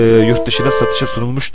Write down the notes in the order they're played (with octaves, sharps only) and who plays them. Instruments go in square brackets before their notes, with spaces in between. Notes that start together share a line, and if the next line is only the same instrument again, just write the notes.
[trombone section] E4 A#4
[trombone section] A4 [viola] C5 D5